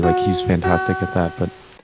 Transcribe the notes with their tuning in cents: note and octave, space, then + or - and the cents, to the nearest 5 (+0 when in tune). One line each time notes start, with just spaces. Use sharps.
F#4 -25
F#4 +30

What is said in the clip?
Like he's fantastic at that, but